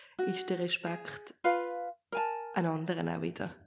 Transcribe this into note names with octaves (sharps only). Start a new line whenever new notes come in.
F#4
G#4
F4 B4 F5
A#4 G#5 A5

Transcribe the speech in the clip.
ist der Respekt ein anderen auch wieder.